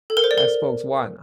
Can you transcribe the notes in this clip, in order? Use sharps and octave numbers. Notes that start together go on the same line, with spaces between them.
A4
A#4
C5
D5
A#4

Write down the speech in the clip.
Xbox One 呢？